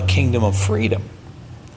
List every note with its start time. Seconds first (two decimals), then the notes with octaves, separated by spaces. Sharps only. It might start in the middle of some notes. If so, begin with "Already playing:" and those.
Already playing: F#2
0.31 G2